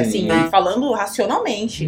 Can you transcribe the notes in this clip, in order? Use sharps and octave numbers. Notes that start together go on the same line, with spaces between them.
E3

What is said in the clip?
Assim, falando racionalmente.